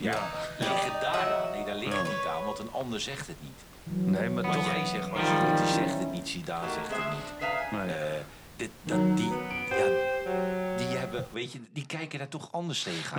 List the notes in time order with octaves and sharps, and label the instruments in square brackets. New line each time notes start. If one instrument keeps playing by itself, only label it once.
[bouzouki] E3 D#4
G3 G4 G#4 D5
D#4
F#3 D#5 E5 F#5
C#5
B4 C#5
[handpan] E3 F#3
[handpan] E3 [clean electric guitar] B3
[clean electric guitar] D#3 F3 G3
[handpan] C#4 E4
[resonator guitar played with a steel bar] A3 A#3 D#4 F#4 G4 A#4
G#3 B3 C4 G#4 C5 E5
D4
G#4 B4 E5 F5 A5 A#5
G#5
[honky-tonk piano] D#3 F#3
[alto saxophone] B3
[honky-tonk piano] D7
[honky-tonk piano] G4 [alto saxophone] C5
[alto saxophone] F#3